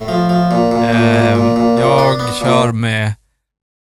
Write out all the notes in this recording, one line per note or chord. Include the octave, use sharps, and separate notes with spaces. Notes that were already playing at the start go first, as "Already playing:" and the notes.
Already playing: A2
F3
F3
A#2
A#2
A#2
A#2
A#2
A#2
A#2
D4
B3
A#2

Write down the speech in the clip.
Ehm, jag kör med,